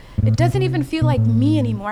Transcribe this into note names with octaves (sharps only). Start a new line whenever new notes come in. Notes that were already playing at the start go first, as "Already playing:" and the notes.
G#2
A2
B2
C3
B2
A2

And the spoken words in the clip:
it doesn't even feel like me anymore.